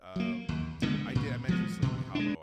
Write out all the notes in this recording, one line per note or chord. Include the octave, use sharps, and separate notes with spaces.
F#3 A#3
D#2
D3 G#3 B3
A#2
F3 G#3 B3
B2
G#3 D4